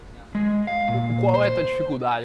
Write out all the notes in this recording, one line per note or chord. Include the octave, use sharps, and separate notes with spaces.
G#3
F5
A#2
C5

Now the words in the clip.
em ações. O- Qual é a tua dificuldade